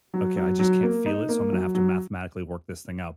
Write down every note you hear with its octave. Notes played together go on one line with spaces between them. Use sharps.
F#3
F#3
F#3
A#3
D#4
A#3
F#3
F#3